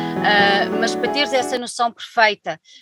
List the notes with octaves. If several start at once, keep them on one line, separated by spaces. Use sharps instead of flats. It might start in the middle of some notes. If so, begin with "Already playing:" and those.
Already playing: E3 G#3 B3
F#3
F#3 A3
D4 F#4
E4 G#4
D4 F#4